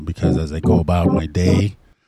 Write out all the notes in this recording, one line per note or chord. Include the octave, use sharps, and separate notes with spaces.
C3 D#3 F#3
E2 B2 F#3 A3
F#2 D3 G3 C4
C3 D#3 G#3 B3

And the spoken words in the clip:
because as I go about my day,